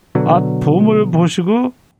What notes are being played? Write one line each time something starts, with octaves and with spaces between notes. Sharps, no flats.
B2 D3 F#3